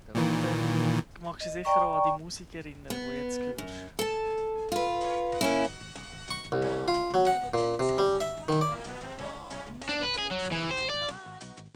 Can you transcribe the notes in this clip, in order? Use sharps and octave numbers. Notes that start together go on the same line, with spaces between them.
A#2 D#3 E3
D#5
D5 G5 A#5 C#6
B3
F#2
A4 A5
F4 B4
A#3 C#4 E4
C#6
C2
F4
F#3
F#5
A#2
C3
G3
E5
D#3
D5
D4
B4
G#4
F#3
E3
C5
D5